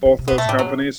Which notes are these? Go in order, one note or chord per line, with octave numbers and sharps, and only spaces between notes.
D3
C3
B2 B3
A3
A2 G3
B2 F#3
C3